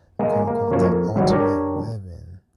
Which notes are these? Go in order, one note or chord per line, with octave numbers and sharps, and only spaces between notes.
G#3 A#3
A#3
F#2 F3 A#3 C#5
F2 A#4
G#1 G#2 F#3 G3
D4 G4 A#4 C#5